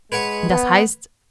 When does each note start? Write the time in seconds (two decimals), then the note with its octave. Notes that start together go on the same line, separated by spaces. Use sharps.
0.12 G#3 B4 C#5 F#5
0.49 B3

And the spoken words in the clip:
das heißt